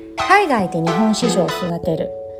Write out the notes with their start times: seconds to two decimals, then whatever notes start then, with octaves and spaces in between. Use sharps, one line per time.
0.18 E5 F#5 G5 A5 C6 D#6
0.87 F4 G4 A4 E5 F#5 G5
1.22 F3 B3 G#4
1.48 E5 B5 D#6 F#6 A6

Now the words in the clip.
海外で日本市場を育てる